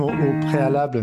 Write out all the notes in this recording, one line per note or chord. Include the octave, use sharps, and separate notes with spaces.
D#3 A#3 D#4